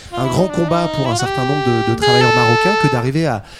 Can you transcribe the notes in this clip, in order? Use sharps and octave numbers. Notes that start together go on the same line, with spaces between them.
F4
E4
D#4
D4
D#4
E4
F4
F#4
G4
G#4
A4